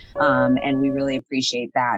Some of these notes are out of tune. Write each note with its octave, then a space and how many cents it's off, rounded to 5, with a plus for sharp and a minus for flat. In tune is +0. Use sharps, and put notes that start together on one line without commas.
C#5 +40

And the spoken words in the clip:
Um, and we really appreciate that.